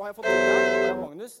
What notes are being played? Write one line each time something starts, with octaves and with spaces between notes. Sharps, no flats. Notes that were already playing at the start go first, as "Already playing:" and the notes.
E2 F#3 G4 A4 C5 E5